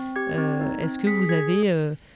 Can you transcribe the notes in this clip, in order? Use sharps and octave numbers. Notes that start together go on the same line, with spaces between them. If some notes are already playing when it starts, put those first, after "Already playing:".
Already playing: C4
G4 G#6
C4
D#4
C4
G#4 B6
G#4 G#6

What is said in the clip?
Est-ce que vous avez